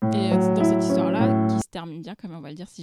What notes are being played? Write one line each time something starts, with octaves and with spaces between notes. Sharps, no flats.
A2
F#3
E4
C#4
A2